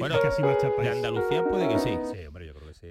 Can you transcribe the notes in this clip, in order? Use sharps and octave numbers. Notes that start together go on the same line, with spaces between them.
A#4 C#5
A#4 C#5
G#4 B4
F#4 A#4
F#4 A#4
D#4 F#4
C#4 E4
B3 D#4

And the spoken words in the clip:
Bueno, así marcha el país. De Andalucía puede que sí. Sí, hombre, yo creo que sí.